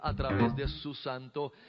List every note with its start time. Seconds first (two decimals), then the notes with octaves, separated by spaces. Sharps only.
0.08 G2
0.19 F2
0.29 G2
0.39 A#2
0.51 C3
0.65 D#3